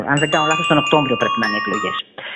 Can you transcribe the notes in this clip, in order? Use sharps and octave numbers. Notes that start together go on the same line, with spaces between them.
F7
D6
D#7
F7
D#7
C#6
A#6
D#6